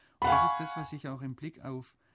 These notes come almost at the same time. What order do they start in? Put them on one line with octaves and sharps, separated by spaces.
B5 F#5 F5 G#5 C#6